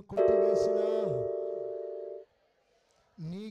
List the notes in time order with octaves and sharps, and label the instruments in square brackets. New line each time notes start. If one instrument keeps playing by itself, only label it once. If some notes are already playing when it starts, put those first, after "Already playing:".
[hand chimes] F#4 G4 A4 A#4 D5 E5